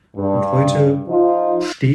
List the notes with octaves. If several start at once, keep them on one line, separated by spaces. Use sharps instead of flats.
G2
F3 D#4 F4